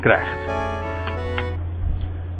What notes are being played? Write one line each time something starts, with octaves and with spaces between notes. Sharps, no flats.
C#4 F#4 A4
A3 C#4 G#4 D5 G#5
C#4 E4 A4 C#5 E5
B3 F#4 B4 F#5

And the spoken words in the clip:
krijgt.